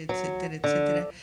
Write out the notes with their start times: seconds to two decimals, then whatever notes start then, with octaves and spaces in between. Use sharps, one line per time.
0.09 F#3
0.64 D3